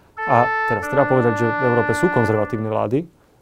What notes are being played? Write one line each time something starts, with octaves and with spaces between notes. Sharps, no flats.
A4
D4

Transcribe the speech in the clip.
A teraz treba povedať, že v Európe sú konzervatívne vlády,